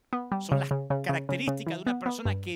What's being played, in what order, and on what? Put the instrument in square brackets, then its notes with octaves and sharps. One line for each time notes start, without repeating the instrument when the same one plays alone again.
[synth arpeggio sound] B3
G3
C#3
C#3
C#3
C#3
C#3
C#3
E3
B3
B3
G2